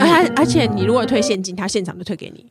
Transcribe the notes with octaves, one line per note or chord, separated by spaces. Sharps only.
A#3
B2
G#2
A#3
C4
D5